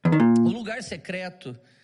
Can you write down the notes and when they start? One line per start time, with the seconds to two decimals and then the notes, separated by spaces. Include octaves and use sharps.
0.05 E2
0.12 D#3
0.20 A#2